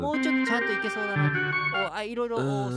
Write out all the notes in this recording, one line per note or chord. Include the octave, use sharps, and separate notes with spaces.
C4
A#4
G4
D3
F#4
C#6
F5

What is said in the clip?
もうちょっとちゃんといけそうだなと。おあいろいろうん。